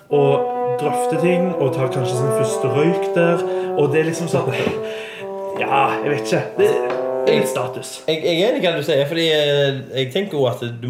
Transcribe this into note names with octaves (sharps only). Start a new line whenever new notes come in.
B3
B3
B3
C4
E3
F#3
A3
G3
F#3
F#3
E3
G3
A3
G3
A2
B2
C3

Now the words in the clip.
og drøfter ting og tar kanskje sin første røyk der. Og det er liksom sånn Ja, jeg vet ikke. Det, det er litt status. Jeg, jeg er enig i hva du sier, fordi jeg, jeg tenker jo at du